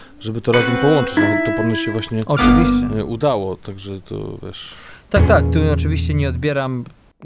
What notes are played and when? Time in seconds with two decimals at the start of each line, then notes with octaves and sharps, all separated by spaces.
0.54 C4 F#4 B4 C#7
1.17 D#4 E4
2.37 G1 A#3 B3 D6 F6
5.16 E2 A#2 C#4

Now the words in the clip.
żeby to razem połączyć, a to ponoć się właśnie oczywiście. Udało, także to wiesz... Tak, tak, tu oczywiście nie odbieram